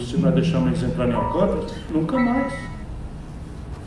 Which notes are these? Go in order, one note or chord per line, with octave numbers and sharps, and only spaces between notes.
E3 F3 G3
D5 A#5 B5
A#4
B5 E6 A#6 B6 C#7